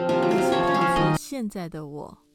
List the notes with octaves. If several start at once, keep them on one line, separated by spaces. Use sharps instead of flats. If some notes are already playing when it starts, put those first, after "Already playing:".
Already playing: F3 C4
C3 F4
F#3
F4
C3
F3 C#5
C#4
F5
F3
D#3 D#5